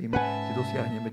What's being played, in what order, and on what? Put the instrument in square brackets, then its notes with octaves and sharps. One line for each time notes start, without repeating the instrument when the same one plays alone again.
[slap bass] G#2 C#4 [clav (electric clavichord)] B4 F#5 G#5 [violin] E5 A5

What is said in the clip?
tým, že dosiahneme